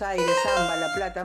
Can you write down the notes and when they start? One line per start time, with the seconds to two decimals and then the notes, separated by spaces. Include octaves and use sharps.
0.18 B4
0.28 C5
0.37 A#5
0.47 C5
0.57 F5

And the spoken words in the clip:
Aires, Zamba, La Plata,